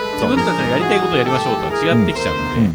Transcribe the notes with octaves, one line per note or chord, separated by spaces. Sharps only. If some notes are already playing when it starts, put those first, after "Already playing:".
Already playing: G#3 A4 B4
D4
F3 G#4 A#4
G#2
E3 F#4 G#4
E3
G#2 G4 A4
E3
E3 G#4 A#4
A3
E2 A#4 C5
B2